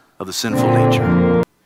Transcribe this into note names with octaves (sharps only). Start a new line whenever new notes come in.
A#2 D3 C4
F2 A#3 A#4